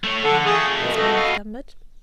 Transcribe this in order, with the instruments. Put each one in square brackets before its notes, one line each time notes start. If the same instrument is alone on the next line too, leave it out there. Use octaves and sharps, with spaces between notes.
[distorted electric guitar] A3 C#5
[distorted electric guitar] D3 [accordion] A4 F#5
[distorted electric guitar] F2 A3 [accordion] G#4 C#6 D#6
[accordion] F#2 B2
F#4 A4 D#5
[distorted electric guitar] B3 F5